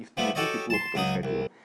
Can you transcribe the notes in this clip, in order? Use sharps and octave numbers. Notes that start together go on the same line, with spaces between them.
F3 G3 A3 B3
F#4 G4 A4 C#5 D#5
A5 C6
C#2 F#3 D#4 D#6
C2